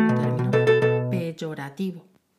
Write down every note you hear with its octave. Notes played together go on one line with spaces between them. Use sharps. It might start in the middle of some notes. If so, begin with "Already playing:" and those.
Already playing: A3 F#4
B2
B2
B2
B2 A4
B2 A4
B2 A4